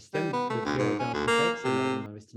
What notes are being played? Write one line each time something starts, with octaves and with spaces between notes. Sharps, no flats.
G3
B3
A3
D2
G#2
C#4
D2
A#3
C3